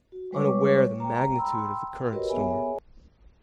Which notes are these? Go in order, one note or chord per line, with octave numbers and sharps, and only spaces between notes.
F#4
G3 G#3 B4 C#5 C#6 D6
G5 A#5
G5 B5 C6 E6
F#4 G4 A#4 B4 C#5 D#5
B3 G#4 C#5 E5 G#5 B5